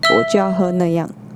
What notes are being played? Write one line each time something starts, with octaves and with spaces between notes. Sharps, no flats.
E5 E6 G7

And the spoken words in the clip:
我就要喝那样，